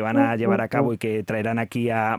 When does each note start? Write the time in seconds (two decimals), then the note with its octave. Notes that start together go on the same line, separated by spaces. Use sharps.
0.14 C#4
0.45 G3
0.74 C#3